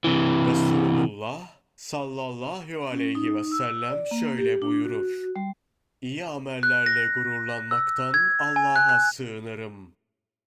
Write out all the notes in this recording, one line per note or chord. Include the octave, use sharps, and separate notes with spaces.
C3 E3
C#4
D#4
E6
D5
A#3
G4
D4
F#4
G3
F#6
A#6
E6
G#6
G#5
F#6
F#6